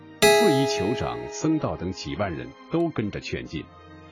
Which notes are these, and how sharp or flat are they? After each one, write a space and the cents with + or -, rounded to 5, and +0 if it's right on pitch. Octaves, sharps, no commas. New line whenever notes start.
G#4 +0 E5 +0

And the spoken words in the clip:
四夷酋长、僧道等几万人都跟着劝进。